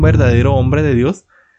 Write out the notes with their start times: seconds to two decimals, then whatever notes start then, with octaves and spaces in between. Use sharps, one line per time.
0.02 E2 A2 E3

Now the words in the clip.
verdadero hombre de Dios,